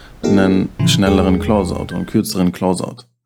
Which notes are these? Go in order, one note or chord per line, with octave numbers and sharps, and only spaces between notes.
A#3 B3 D#4 F4 G4 A4
A2 C#3 E3 F3
E2 G#3 G#4 G5 C#7
G6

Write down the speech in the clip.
einen schnelleren Closeout und kürzeren Closeout.